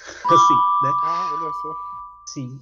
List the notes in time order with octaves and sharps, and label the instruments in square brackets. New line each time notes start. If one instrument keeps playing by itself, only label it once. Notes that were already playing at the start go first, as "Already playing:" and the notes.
[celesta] B5 D6